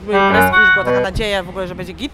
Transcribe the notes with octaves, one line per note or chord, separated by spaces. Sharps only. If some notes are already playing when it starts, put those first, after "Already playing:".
G3
F#2
F#4
B2